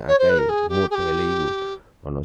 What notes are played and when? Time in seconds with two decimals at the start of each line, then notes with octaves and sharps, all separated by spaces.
0.08 C#5
0.19 C5
0.29 B4
0.38 A#4
0.49 G#4
0.69 G4
0.90 G#4
0.95 G4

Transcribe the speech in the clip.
akeh model iku ana